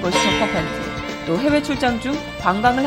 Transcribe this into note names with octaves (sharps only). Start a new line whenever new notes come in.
D3 A3 C5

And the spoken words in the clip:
것이 적법한지, 또 해외 출장 중 관광을